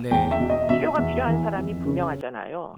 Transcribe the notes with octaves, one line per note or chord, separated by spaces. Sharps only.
E2 G5
E5
B2
D#5
B2 E5
E2
E3
F2
C#3